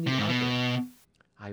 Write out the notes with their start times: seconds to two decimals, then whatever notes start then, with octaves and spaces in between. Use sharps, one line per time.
0.07 C3
0.18 G#2
0.29 B2